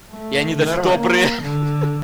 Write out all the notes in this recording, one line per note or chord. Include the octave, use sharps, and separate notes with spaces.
A3
A#3
D3